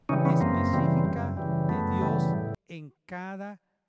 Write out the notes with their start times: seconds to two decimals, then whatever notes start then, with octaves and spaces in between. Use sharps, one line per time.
0.09 C#3 E3 G3 C#4 D#4
0.25 B3 C#4
0.41 F#2 A#3 C4
0.73 C#3 E3 G3
1.05 F#2
1.37 C#3 E3 G3
1.69 F#2 A3 B3
2.01 C#3 E3 G3
2.33 A2